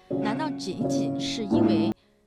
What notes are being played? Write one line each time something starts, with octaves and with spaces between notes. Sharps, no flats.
C#3 F#3 C#4
C#3 F#3 C#4
A2 G#3 D4 F4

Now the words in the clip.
难道仅仅是因为